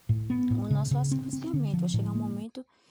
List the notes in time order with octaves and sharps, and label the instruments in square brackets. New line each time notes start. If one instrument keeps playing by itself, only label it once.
[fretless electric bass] A2
B3
A2
C#3
C#3
C4
C4
D3
F3
A2
A#3